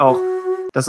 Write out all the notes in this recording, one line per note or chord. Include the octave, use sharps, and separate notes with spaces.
F#4